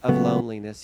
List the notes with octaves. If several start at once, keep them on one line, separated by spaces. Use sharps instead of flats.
C#2 C#3 F#3 A3 B3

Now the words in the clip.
of loneliness.